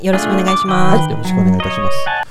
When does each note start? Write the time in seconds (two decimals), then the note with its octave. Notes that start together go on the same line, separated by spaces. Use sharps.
0.13 A3 D4 F4 G#4
0.48 D6
0.68 D#3 B4 G5
1.25 F#3
1.60 C#5 D#5
2.06 F#5 G#5 A5